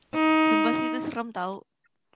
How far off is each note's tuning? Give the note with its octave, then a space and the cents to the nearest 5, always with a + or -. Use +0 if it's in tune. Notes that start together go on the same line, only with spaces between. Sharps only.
D#4 +20